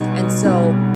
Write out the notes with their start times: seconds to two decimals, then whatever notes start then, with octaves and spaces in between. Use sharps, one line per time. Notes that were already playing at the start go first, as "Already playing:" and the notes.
Already playing: B1 B2 G3
0.44 B1 B2 G3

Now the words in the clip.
And so